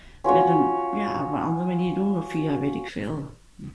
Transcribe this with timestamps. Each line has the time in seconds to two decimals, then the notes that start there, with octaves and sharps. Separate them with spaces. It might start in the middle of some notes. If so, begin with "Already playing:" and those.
0.24 C#4 F4 F#4 C#5